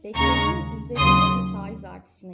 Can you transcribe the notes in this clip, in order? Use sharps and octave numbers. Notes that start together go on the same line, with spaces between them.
D#2 C#3 G#3 A#5 C#6
D#2 C#3 F#3 C6 D#6